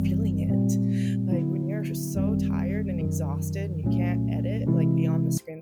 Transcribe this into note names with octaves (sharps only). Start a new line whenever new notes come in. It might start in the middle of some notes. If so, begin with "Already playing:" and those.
Already playing: G#1 G2 E3 G3 C4
A#2 G3 C4
D3 F#3 B3 E4
G#1 F#2 D#3 G3 C4
F#2 D#3 F#3
C2 A#2 F#3 A3 C#4
C3 E3 G#3 C4 E4